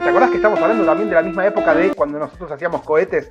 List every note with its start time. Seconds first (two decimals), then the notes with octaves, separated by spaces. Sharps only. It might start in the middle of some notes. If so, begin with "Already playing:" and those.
Already playing: F4
0.56 E4
1.56 E4
1.69 D4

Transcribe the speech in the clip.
¿Te acordás que estamos hablando también de la misma época de cuando nosotros hacíamos cohetes